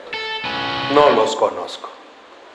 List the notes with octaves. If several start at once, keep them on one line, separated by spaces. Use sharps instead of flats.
A4
C#4 B4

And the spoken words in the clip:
No los conozco.